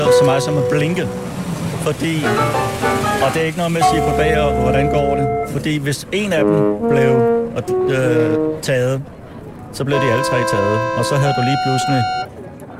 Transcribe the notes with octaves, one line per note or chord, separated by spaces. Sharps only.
F#4 B4
A3 F4 F#4 G#4
A1 D3 A4 D5 E6
G4 C5 D5 A5
C3 B3 G4 A4 D5 F#6
D#5 G#5
B1 G5
C#2 A4 F5 F#5 C#6
G#2
A#3
F#4
D#3
E4 C5
F#5 F6